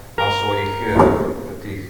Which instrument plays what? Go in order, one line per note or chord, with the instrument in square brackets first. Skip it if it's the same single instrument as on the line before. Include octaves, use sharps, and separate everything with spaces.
[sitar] A#4